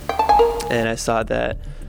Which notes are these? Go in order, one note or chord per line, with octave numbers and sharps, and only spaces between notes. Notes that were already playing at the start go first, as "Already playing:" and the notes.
G5
A5
G#5
A#4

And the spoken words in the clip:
and I saw that